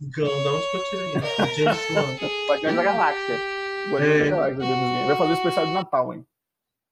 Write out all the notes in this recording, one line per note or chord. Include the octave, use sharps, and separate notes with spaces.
C#5
A#4
A4
G#4
G4
F#4